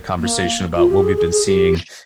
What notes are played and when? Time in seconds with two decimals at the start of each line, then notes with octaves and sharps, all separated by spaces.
0.18 A#3
0.76 F4
0.89 G4
1.03 G#4
1.17 G#4
1.32 G#4
1.46 G4